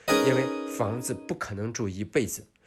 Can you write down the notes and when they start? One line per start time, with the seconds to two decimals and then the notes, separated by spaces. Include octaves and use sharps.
0.08 C#4 D#4 G#4 A#4 B4 D#5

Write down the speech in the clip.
因为房子不可能住一辈子，